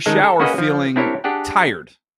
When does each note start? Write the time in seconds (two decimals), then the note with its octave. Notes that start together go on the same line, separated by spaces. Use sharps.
0.06 D#3 G#3 C#4 D#4 G#4 A4
0.24 A4
0.39 A#3 C#4 F#4 G#4 B4 D#5
0.58 F3
0.96 C4 D4 E4 G4 A#4 C#5
1.24 D4 G4 G#4 F#5 G5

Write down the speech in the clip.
shower feeling tired,